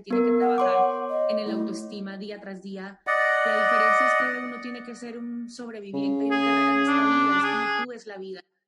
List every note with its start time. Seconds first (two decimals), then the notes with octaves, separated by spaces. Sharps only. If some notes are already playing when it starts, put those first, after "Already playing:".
0.10 B3 A#4
0.41 F#5
0.58 C#5 C6 D6
1.09 D#5
1.46 A3 E4
3.07 D5 D#5 F#5
5.94 C#3
6.31 G#4
6.88 D4
7.43 G#4